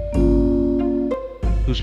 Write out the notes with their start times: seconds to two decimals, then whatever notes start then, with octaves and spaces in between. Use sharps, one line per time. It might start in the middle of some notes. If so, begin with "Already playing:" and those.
Already playing: D5
0.13 A#3 C#4 F4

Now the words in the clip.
whose